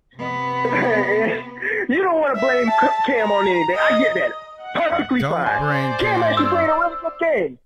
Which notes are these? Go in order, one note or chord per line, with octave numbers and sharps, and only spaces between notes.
C3 B3
E5
A5
A#5
D#5
F#5
C5 D5 G#5
E6